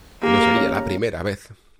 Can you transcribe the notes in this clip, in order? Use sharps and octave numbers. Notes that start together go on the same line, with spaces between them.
A#3 G4
A#4
C#4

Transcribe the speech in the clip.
y no sería la primera vez,